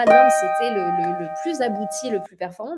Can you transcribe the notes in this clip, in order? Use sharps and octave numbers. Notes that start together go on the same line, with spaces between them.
D#5 G5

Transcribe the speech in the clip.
L'homme, c'était le, le, le plus abouti, le plus performant.